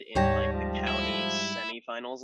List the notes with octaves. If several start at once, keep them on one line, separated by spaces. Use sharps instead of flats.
D2 G#2 G3 C#5 G5 A5 A#6
F3
E4